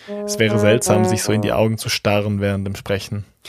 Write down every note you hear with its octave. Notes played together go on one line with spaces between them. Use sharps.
G#3
G#3
F#3
G#2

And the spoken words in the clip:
es wäre seltsam, sich so in die Augen zu starren während dem Sprechen.